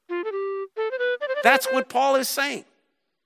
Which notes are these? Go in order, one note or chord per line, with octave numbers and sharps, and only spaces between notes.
F4
A4
G4
A4
C5
B4
D5
C5
D5
C5
C5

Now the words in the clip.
That's what Paul is saying.